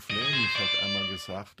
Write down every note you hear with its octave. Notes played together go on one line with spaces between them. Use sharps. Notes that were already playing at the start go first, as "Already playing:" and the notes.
D#5
G#4
C5
C5
D5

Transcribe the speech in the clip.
Flämig, hat einmal gesagt,